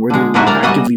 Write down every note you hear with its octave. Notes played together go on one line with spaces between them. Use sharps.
D3 G#3
A#2 D3 G#3 D#4 E4 F#4
A#4 D5
C3 G3 F#4 D#5 G#5